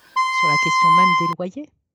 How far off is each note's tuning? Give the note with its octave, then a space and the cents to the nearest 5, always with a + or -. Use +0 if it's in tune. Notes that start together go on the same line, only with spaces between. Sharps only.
C6 -10